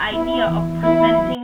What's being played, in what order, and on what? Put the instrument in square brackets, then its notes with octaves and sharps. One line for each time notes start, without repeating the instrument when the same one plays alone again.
[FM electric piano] B3 [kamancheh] E4
[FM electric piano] E3
[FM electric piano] B3 [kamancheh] E4
[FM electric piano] F#3